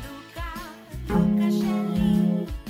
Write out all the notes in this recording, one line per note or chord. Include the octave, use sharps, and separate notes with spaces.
F3 G#3